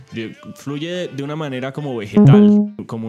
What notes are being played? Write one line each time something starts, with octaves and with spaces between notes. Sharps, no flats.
G#3
C#3
G#3